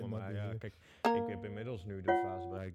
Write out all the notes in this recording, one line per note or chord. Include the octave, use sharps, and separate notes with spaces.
A#3 A#4
F4 C#5 F#5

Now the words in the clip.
Geen Maar ja, kijk, ik heb inmiddels nu de fase bereikt.